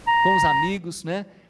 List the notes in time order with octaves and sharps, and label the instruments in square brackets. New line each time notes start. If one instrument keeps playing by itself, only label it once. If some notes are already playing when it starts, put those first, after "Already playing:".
[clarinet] A#5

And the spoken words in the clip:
com os amigos, né?